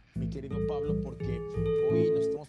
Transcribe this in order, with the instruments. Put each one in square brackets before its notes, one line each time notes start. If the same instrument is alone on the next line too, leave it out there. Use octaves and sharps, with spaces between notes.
[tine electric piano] B1 A2 E3 A3
[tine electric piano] B1 A2 E3 G3 [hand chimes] A4
[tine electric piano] B1 A2 E3 G3
[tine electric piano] A#1 G#2 E3 [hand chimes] G#4
[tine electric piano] A#1 G#2 E3 [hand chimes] A4
[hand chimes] A4
A4
[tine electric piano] A2 E3 A3 C#4 F4 [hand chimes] A4